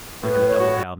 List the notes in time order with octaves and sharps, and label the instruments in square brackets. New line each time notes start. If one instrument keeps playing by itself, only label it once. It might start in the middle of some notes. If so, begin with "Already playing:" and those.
[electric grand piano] A2 [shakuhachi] B4
[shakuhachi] C#5
[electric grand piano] F#4